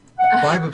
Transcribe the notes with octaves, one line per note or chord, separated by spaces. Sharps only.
F#5